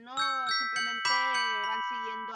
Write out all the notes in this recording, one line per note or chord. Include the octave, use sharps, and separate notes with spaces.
E6 G6 C#7
E6 G6 B6
G6 C#7 F#7
B5 D6 G6 B6 E7
G6 C#7 F#7
B5